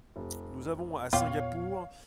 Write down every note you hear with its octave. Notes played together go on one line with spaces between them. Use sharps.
F1
E2 A#2 B3 F4 G4 C#5 F5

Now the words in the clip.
Nous avons à Singapour